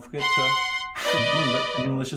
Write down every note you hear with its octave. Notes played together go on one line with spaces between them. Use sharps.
F#5 C6
B4 D5 D#5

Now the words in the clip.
foguete já. não deixa